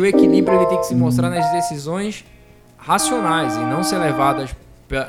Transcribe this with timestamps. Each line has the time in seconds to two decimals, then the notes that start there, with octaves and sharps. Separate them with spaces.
0.13 C4 C#4 D#4 G4 A#4 D5
0.46 A#4 C5 E5 A5 C6
0.90 B2 B3
1.36 F5 A#5
2.99 D#4 G5 D6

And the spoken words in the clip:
o equilíbrio ele tem que se mostrar nas decisões racionais e não ser levadas